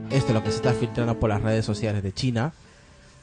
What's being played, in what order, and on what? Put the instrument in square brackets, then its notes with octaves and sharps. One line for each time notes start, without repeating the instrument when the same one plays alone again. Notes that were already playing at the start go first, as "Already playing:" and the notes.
Already playing: [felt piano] A2 E3
[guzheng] C#4 C#5
A4
[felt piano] A2 [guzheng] C4 C5
[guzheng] A3 A4
[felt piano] A2 [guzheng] A3 A4
[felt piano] D#4
C#2
G#3